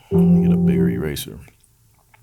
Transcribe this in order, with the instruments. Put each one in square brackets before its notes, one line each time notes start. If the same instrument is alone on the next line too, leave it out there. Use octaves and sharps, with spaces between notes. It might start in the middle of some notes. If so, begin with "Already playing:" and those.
[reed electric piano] F#2 F3 [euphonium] G4